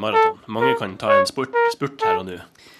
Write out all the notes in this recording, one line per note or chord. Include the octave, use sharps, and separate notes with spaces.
A4
A#4
C#5
A#4
A4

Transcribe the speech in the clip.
maraton. Mange kan ta en spurt, spurt her og nå.